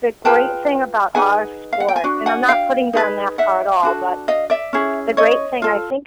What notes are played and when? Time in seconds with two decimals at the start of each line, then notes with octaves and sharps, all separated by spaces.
0.25 F4 G#4 B4 G5 A5
1.15 D#4 G#4 B4 F#5 G#5
1.73 F5
1.80 F#5
1.88 G5
1.96 G#5
2.04 D4 F#4
2.26 F#5 G#5
2.49 F5 G5
2.93 D#4 G#4 B4
3.38 E5 F#5
3.83 D4 F#4 A4
4.28 D#5 F5
4.50 D5 E5
4.73 C#4 E4 G#4
5.17 C#5 D#5
5.62 F4 A4